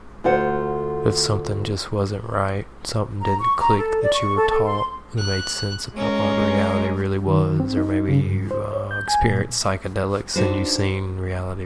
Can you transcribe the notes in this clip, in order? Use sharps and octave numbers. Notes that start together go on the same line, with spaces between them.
D2 F4 C5 F#5
A#5
C#6
A#5
A4
D5
C#6
A4
A4
C6
F#6
G#3 C#4 A#4
D#3
C4
D#4
C#3
G2
C5
C#5
G6
G#5
A#2
D4 D#4 F#4 B4 C5